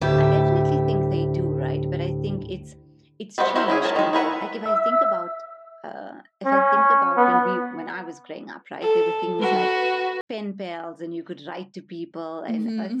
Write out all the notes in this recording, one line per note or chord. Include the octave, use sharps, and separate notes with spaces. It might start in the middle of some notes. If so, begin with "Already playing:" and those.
D2 A2 G4 E5
G3 B4 C5 D5 F#5
E4 F#4 A#4 C5 E5
C#4 E4 G#4
F#3 A#4 A5
D#3 G#3
E4 A#4 B4 F#5
E5
C#4
B3
A4
F#4 B4